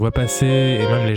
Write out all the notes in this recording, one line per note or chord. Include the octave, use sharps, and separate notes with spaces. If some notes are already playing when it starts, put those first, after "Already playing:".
G2 F3 C#5
C5
A#4
C5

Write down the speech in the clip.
vois passer et même les